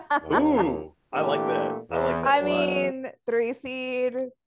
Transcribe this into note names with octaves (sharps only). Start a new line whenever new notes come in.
D#2
A#2 E3 A3 D4 G4
E2
E2 F#3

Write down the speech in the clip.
Ooh, I like that. I like that. I mean, three seed,